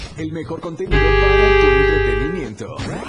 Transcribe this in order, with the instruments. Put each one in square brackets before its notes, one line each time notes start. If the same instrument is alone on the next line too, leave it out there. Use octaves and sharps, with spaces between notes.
[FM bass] G1 [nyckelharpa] G4 G#4